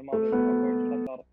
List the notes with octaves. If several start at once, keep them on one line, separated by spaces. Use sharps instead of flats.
A3
B3